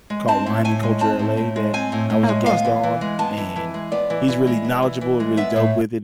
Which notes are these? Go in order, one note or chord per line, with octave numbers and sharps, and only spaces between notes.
G#3
C4 A5
A2
A2 G#5
G#3
C4 A5
A2
A2
G#3
C4 G#5
A2
A2
G#3
B3 F5
E3
E3
G#3
B3 A5
E3
E3
G#3
B3 D5
E3
E3
G#3
B3
E3
E3
G#3
B3 E5
A2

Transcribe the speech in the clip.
called Wine and Culture LA that I was Oh, a cool. guest on, and he's really knowledgeable and really dope with it.